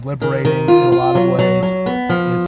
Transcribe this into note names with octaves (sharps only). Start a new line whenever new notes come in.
D#3
D#3
F4
F4
F#3
F#3
F#3
B3
F3